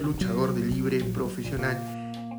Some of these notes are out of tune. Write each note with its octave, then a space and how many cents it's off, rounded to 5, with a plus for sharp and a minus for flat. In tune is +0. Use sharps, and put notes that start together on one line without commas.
F#3 +15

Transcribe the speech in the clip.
luchador de libre profesional